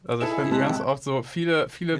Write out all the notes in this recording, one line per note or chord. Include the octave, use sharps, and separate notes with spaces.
D#4 E4 G#4 A4 E7
G#5
C3 G#3 A5 F#6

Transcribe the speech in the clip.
Also ich finde Ja. ganz oft so viele, viele Ja.